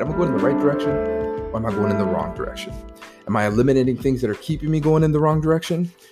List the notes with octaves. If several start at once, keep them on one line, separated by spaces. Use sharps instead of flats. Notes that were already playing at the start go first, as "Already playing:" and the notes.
Already playing: A3
G3
C4
D4
E4
A4
C5
A3
G3
A3
E4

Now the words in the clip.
Am I going in the right direction or am I going in the wrong direction? Am I eliminating things that are keeping me going in the wrong direction?